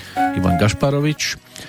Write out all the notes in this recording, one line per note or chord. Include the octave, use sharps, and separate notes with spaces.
C#4 F#5
F5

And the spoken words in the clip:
Ivan Gašparovič.